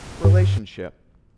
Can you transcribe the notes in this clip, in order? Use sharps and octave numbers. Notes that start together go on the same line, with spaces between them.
G2